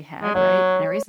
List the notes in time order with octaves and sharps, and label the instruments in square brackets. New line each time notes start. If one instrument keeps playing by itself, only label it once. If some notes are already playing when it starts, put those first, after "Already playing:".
[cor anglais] G#3
[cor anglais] F#3 [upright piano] C#5